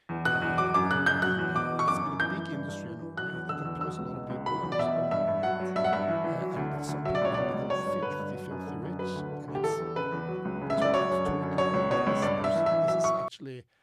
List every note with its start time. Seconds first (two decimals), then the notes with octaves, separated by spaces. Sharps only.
0.09 E2
0.25 B2 F#6
0.42 E2
0.58 F#3 D6
0.74 F#2 D6
0.91 C#3 F#6
1.06 F#2 G6
1.22 F#3 F#6
1.39 E2
1.55 B2 D6
1.71 E2
1.79 C#6
1.87 F#2 D6
2.04 F#2
2.20 E3 G6
2.36 E3
2.52 G2
2.68 G2
2.85 E3
3.01 E3
3.17 F#3 F#6
3.33 E2
3.49 D3 E6
3.65 E2
3.81 F#3 E6
3.98 C#2
4.14 B2
4.30 C#2
4.46 F#3 B5
4.62 E2
4.72 D5
4.79 B2 E5
4.95 E2
5.11 G2 E5
5.27 G2
5.43 F#3 F#5
5.60 F#3
5.75 G2 E5
5.84 F#5
5.92 G2 E5
6.08 E3
6.24 E3
6.40 F#3
6.56 D2
6.73 D3
6.88 D2
7.05 F#3 E5
7.15 D5
7.21 C#2 C#5
7.34 B2 D5
7.54 C#2
7.70 F#3 C#5
7.86 G2
8.02 D3 B4
8.19 G2
8.35 F#3
8.51 F#2
8.67 D3
8.83 F#2
8.99 F#3 B4
9.15 D2
9.31 D3
9.48 D2
9.55 G4
9.63 E3 A4
9.80 E2
9.96 C#3 B4
10.12 E2
10.29 F#3
10.45 C#2
10.62 C#3
10.70 E5
10.77 C#2 D5
10.94 F#3 C#5
11.10 F#2
11.26 D3
11.42 F#2
11.58 F#3 C#5
11.74 C#2
11.91 B2 C#5
12.07 C#2
12.22 G2 D5
12.39 G2
12.44 E5
12.55 E3
12.66 E3 E5
12.88 F#3 E5
13.04 C#6